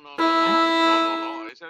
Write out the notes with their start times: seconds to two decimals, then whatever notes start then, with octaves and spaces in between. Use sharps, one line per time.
0.18 E4